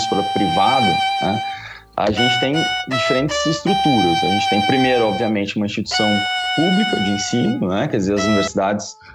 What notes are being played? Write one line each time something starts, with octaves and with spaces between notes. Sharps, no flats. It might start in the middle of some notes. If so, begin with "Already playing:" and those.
Already playing: G5
F#5
F#5
E5
D5
G5
F#5
E5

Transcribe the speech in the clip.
superior privada, né? a gente tem diferentes estruturas. A gente tem, primeiro, obviamente, uma instituição pública de ensino, né? quer dizer, as universidades